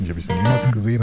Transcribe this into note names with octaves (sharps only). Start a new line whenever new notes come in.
A#3
D4